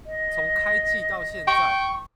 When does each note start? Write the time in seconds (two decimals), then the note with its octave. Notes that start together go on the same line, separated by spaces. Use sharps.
0.06 D#5
1.47 G5 C#6